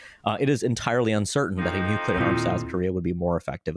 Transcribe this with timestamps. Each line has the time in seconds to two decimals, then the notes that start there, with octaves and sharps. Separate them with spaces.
1.58 F2 F3 D#4
2.16 D#2 A#2 C4 E4 F4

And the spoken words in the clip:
uh, it is entirely uncertain that a nuclear armed South Korea would be more effective